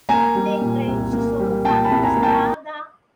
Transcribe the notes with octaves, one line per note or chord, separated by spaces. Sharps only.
A#3 G#5 A#5
G3
A#2
C2
A#3
G3
A#2 G5 A5
A5 B5
C2
G#5 A#5
A#3
G5 A5